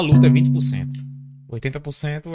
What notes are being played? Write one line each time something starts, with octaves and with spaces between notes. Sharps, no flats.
C#3 B3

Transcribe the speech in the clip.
luta é 20%. 80%